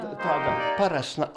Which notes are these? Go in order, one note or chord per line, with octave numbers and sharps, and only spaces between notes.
A#3 D#4 G4 C5
D5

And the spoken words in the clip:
Tā, tāda parasna